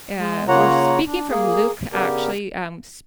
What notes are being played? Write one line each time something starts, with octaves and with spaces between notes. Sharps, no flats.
G#3
C#3 A#3 F4 C#5 F#5 A#5
D4
A#3 G#4
C#3 B3 D4 G4 A#4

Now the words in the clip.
Uh, we're speaking from Luke, actually, um,